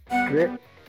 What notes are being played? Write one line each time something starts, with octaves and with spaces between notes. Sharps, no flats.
G3 B3 F#5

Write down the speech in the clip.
¿Qué?